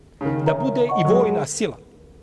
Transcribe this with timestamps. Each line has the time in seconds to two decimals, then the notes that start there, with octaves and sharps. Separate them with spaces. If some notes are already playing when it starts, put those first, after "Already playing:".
0.21 C#3
0.25 D#3 A#4
0.46 C#5 E5 A#5
0.68 A#4
0.89 D#5 F#5 C#6
1.05 F#3
1.11 G#3 G#4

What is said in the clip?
Da bude i vojna sila.